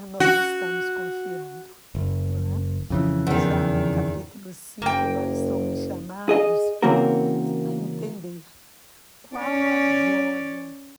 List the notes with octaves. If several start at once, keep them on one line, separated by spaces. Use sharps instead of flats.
F#4
F#1
F2 C#3 E3
E2 D#3
F#1 A#3 G5
G#4 D#5
C#3 E3 A#3 C4 F#4 A#4
C#4 D5